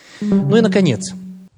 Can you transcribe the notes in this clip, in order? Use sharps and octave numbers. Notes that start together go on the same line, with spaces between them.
G#3
G3
C#3
F#3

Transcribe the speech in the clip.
ну и, наконец,